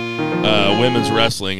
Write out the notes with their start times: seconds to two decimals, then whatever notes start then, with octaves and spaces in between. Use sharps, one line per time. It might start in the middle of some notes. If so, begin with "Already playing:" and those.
Already playing: A#2 F4
0.18 D#3
0.32 F3
0.45 A#3
0.57 G#3
0.69 F3 G#4
0.95 C#3